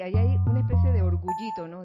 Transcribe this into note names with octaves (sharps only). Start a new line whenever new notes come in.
F#2
A2
F2
A5